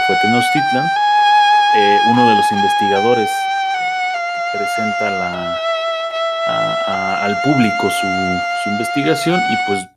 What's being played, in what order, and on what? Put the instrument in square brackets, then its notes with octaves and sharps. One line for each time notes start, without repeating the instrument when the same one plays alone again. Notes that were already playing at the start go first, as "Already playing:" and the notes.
Already playing: [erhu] F#5
G5
G#5
G#5
G#5
G5
F#5
F5
E5
E5
F5
F#5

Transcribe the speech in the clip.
fue Tenochtitlan, eh, uno de los investigadores eh, que presenta la, al público su, investigación y pues